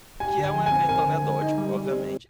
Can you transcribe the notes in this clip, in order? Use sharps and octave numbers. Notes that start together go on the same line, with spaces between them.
G4 G#5
D3
G#5
F3
G#5
C4
A#4 G#5
D3
G#3
D#4
G3
G3
C4